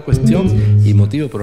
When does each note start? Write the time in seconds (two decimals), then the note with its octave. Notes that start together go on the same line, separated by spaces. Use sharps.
0.12 C3
0.24 A3
0.35 F#3
0.46 G#2
0.57 G#2